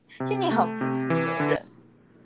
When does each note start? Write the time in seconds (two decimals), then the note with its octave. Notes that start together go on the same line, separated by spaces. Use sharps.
0.20 C3
0.51 A3
0.81 C3
1.10 E3
1.40 D3